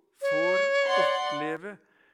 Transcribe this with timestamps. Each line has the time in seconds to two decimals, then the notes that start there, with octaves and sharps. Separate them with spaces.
0.22 C#5
0.87 D5 F#5 C6